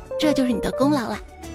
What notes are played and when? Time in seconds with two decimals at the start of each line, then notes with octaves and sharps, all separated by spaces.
0.11 C5
0.22 C3 G3 A#3 C5
0.31 D5
0.52 D2 A#4
0.73 D5
0.82 C3 G3